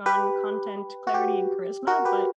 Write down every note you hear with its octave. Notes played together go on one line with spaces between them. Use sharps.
G4 B4
F#4
G4
F#4 A#4
G4 B4